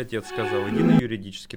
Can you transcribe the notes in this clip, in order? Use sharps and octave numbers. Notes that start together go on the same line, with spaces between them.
F#4 F#5 G#5 A5
E3 A3 B3 G#4 G5 E6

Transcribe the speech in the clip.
отец сказал, иди на юридический,